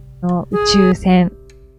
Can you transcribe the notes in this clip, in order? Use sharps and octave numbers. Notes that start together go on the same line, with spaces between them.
G#4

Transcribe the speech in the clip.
の宇宙船